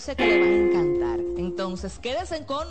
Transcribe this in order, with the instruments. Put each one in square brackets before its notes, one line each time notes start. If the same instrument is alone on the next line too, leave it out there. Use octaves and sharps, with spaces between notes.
[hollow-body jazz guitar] C4 F4 F#4 G#4